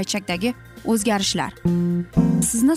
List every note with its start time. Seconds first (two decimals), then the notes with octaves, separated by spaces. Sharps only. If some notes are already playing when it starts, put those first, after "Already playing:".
1.65 F3
2.17 E3 F#3 A#3 C4